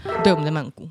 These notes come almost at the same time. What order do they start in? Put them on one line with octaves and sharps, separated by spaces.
G4 E5 A#4 A4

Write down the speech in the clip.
对，我们在曼谷。